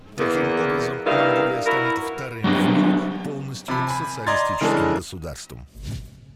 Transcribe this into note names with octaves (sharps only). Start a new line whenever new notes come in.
E2 A#3 B3
G2 D#3 G3 B3 E4 F5
E4 F#4 A#4
F#3 G3 B3 C4 D4 G4
C3 F3 B5
G#5 B5
D5 D#5 A#5 C6 G#6 A6
C#3 E3 G#3 D4 A4 A#4